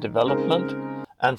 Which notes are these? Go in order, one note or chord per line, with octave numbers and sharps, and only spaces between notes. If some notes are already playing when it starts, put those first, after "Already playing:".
Already playing: D#3
C#3 G#3 C4 D#4 A#4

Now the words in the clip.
development and